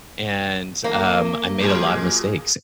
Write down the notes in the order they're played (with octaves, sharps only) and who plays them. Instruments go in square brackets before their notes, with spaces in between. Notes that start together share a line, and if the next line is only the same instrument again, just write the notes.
[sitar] A3 [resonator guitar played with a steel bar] A#3
[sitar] F#3 F4 G#4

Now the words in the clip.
and um, I made a lot of mistakes.